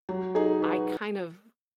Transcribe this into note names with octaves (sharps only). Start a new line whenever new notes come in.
F#3
D#4 G#4
F#4 B4